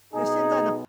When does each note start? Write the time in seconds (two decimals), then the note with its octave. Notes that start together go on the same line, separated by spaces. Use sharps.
0.13 B1 B2 D#4 G#4